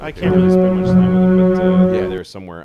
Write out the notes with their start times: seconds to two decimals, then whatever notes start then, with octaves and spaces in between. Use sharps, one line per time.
0.20 F#3
0.86 F#3